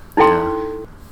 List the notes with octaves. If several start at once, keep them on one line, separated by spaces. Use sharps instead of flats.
D#4 E4 A4 G5 C6